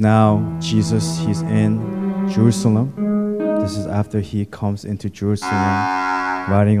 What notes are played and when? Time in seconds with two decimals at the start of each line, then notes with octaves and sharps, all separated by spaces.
0.24 E2 E3
1.77 F#3 G3
2.97 G#3
3.40 D#4
5.42 F#2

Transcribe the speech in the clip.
now Jesus, he's in Jerusalem. This is after he comes into Jerusalem riding